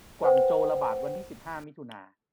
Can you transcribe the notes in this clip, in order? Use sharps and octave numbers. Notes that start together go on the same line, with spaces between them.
B4 C5 F#5 G5